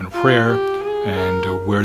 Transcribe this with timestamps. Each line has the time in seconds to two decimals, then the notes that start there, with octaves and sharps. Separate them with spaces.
0.12 F4
0.47 G4
0.83 G#4
1.18 A#4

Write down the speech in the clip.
in prayer, and uh, where